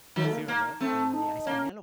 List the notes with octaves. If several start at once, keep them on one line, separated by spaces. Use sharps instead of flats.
D#3 F#3
A3
A#3
A#3
A3 C4
D#4
A#3 C#4